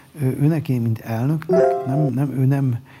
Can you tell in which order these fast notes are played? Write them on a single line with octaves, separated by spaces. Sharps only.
F#4 E5 G4 C5 F5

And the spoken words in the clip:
ő, ő neki, mint elnöknek, nem, nem, ő, nem,